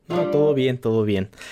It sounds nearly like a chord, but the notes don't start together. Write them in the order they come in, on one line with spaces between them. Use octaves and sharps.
F4 D4 G3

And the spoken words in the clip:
No, todo bien, todo bien.